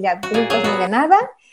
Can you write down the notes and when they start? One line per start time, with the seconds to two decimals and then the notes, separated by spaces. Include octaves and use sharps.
0.23 F#4
0.34 A#2 G#4
0.50 F#3 G#4
0.64 B3 F#4